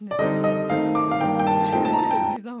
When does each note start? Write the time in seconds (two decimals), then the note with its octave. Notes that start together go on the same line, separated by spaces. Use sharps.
0.11 D5
0.19 D3 G3 C4 D#4 D#5
0.44 D#5
0.70 D#3 A3 C4 D#4 F5
0.95 D6
1.11 F5
1.21 G2 D#3 A#3 D4 G5
1.39 G5
1.47 A5
1.72 A#2 A3 C4 D#4 G5
1.85 A5
1.93 A#5
1.99 A5
2.11 G5